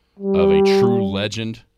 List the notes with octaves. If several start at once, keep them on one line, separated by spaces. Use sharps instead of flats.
G3